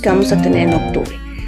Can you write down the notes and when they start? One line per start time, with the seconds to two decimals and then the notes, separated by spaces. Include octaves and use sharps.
0.08 C4 D#5
0.30 F3
0.38 F5
0.53 A#2
0.67 G5
0.74 A#2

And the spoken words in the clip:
que vamos a tener en octubre.